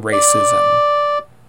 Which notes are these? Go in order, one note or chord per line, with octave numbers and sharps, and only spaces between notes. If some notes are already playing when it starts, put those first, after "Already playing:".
D5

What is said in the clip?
racism.